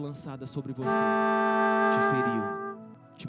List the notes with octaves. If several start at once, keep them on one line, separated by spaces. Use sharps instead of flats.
A3 G4